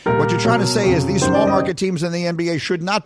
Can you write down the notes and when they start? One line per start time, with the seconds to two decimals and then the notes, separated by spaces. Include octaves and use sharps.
0.06 A#2 G3 A#4
0.45 B2 F#3
0.83 F2 C#3 F#3
1.21 F#2 D#3 G3 C5
1.35 D5
1.47 D#5